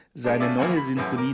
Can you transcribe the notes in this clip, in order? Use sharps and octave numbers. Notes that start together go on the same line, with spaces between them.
G#3 D4
A3 C#4 F4 D5 E5
G#1 E2 A#3 C4 F#5 G#5
B5
F#2 A2 C#3 E3
A#4 D6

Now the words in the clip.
seine neue Sinfonie